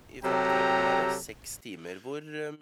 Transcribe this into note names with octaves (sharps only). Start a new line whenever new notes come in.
C3 F#3 G4 A4 G5 A#5